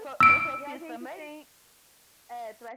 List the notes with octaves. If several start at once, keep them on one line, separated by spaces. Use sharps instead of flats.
E6 D7